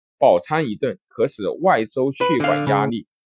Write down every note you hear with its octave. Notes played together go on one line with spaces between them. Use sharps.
B4
D3 F5
C#3